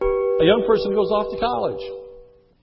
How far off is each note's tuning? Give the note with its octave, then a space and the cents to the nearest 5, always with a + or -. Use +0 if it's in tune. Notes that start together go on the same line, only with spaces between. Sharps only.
G4 -10 B4 -25